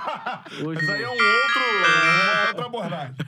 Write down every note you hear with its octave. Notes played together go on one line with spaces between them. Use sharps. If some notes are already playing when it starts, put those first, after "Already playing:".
A#6
D6 F6 B6 C7 D7 G7
D#6 G#6
D6 F#6 G6 C7 E7 G7
E6 A#6 C7 D7